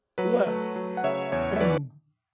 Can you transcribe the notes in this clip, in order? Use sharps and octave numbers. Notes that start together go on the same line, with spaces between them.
F#3 B4
A3
F#3
F#5
C#3 C#5 E5
E2 C#5
E5
E3 B4 D5